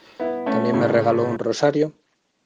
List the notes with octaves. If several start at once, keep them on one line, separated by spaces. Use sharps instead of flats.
B3 E4
A3 C#4
A2 C#3